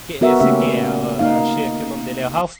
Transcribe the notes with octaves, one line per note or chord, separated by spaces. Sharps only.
B3 F#4 A#4 E5
C#3 A3 A#3 C#4 G4 E5
A#3 D#4 F5